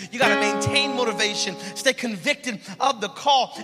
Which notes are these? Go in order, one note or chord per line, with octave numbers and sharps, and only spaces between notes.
G#3 C#4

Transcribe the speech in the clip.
You got to maintain motivation, stay convicted of the call.